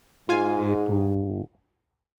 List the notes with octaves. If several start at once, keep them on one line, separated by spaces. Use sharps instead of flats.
G#2 F4 F5 G#5